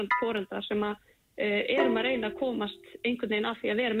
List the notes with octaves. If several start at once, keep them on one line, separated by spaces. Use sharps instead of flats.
B5 D#6 F6 A6 B6 C7
F4 G4 E5 F5 B5 E6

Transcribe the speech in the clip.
fórandar sem að uh, erum að reyna að komast einhvern veginn af því að vera